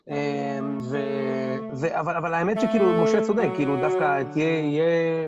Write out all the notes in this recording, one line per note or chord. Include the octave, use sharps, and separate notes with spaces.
A3
A3
A3
F#3
D3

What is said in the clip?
אה, ו... ו... אבל, אבל האמת שכאילו, משה צודק, כאילו, דווקא תהיה, יהיה